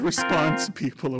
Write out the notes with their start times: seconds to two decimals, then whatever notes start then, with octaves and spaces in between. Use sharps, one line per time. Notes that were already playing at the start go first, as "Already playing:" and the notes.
0.18 C4 F4 A#4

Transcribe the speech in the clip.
respond to people.